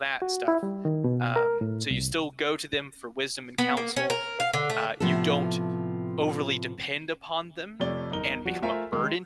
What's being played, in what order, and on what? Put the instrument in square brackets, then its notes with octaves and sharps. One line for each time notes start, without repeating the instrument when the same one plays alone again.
[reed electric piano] F#4
E4
G3
D#3
B2
A#4
A2
C2
[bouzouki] B3
A#3
C#4
A#4
F5
D3
A3
[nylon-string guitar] A2 C3 F3 B3 A4
[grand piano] F2 C3 A3 C#5 D5 G7
G1 E2 D#4 A#4 G7
F3 G3 F#4
A3 F4 A#4 C5 E5 G#5
D#3 G#3